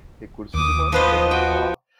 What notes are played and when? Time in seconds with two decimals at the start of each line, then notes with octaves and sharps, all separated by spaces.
0.54 D#2 D6 D#6
0.92 F3 B3 B4 C5 D#5
1.31 F#4 G5